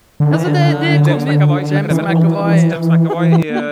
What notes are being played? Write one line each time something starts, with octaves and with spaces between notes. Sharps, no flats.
D3
E3
D3
E3